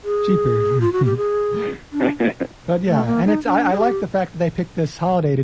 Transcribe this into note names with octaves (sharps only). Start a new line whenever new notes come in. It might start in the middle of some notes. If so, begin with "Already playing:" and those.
G#4
F4
F#4
G4
G#4
D4
A3
A#3
D#4
D4
G#4
G4